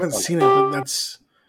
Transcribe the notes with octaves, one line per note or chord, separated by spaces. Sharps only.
G4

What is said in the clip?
haven't of fun. seen it, but that's